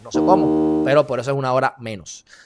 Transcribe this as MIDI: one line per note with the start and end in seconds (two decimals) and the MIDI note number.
0.14 0.88 39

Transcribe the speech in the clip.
No sé cómo, pero por eso es una hora menos.